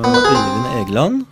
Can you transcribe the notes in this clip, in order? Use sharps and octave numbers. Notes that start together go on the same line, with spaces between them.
B3
B4
G#4
C4